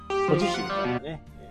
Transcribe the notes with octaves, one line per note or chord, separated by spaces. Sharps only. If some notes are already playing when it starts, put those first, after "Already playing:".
G4
F3
F4
F#5
G3
B2